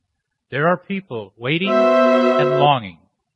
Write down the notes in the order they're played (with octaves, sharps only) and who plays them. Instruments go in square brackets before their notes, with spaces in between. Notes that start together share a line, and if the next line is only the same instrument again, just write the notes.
[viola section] B3 F#4 C5 E5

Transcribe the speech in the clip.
There are people waiting and longing